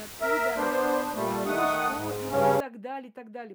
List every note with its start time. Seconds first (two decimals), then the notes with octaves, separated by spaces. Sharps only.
0.22 A#4 E5
0.57 B3 D4 C5
1.15 A#2 G3 A3
1.46 D#3 A3 F#5 D#6
1.96 G#2
2.30 G2 C#3 C#4